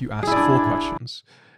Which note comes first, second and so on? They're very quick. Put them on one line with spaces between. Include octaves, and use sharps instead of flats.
G#4 E4 D5 D4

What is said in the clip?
You ask four questions.